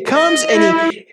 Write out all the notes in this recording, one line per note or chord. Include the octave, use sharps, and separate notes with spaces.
D#5
E4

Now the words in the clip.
comes and he,